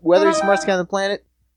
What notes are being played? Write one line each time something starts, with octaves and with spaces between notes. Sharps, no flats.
D#4
E4
D#5
G5